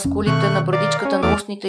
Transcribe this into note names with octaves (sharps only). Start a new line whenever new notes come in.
F1 C#4
B2 D#3 A3 C4 C#6 F#6
A#4 D5 F5
C#4
E2 A3 D5 D6 F6